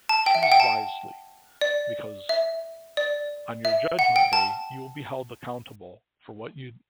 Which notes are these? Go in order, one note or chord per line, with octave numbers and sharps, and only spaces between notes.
A5
G5
E5
F#5
G5
A5
D5
E5
D5
E5
F#5
G5
A5